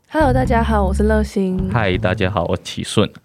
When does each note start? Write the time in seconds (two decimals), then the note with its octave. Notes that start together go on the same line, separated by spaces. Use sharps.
0.20 E1 B1
0.45 C#2 D3
1.59 F2 E3
1.94 A2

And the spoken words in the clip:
Hello，大家好，我是乐心。Hi，大家好，我齐顺。